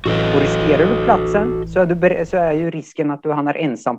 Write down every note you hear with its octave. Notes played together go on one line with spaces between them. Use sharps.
A1 E3 F#4 A4 D#5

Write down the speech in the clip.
Och riskerar du platsen så är, du, så är ju risken att du hamnar ensam